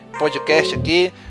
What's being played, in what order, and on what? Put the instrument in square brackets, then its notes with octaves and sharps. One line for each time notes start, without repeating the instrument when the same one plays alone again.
[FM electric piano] A#4 C5 D5
F#3 A3 C5
[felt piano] E1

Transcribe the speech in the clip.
podcast aqui.